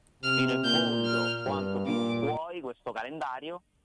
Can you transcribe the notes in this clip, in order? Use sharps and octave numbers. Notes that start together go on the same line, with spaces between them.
C3 F6
A#2 G6
F6
G2
A#2 D6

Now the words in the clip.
fino in fondo quanto più puoi questo calendario